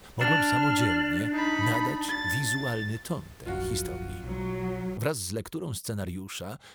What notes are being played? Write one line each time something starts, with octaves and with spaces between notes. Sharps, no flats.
D4 F6
D#4 B5
A6
D#1 A#1 F#2 F4 F#4
B1 F#3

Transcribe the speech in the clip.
mogłem samodzielnie nadać wizualny ton tej historii. Wraz z lekturą scenariusza